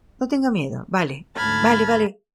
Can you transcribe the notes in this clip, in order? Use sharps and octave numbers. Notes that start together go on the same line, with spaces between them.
D2 G#2 A5 B5 F6 G#6